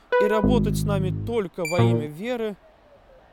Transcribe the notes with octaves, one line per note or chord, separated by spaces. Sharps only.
B4
G#1
D7
A#2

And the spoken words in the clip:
и работать с нами только во имя веры,